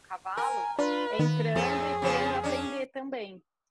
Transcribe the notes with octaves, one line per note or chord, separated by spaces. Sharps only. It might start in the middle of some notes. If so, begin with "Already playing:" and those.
A#4 G#5
D4 F4 B4
D#3 B3
F2 A2 A3 C4 G#4
C#3 F3 B3
C#4 D4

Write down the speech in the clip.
cavalo entrando e querendo aprender também.